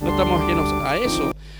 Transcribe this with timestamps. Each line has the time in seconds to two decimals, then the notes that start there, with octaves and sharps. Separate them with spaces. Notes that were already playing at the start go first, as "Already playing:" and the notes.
Already playing: D2 D3 G3 D4
0.09 C6
0.41 D6
1.05 D3 F3 C4 D#4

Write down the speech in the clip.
No estamos ajenos a eso.